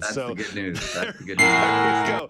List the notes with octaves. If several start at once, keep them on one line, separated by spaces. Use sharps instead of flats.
A2 A#4 E5 F#5 G#5 C7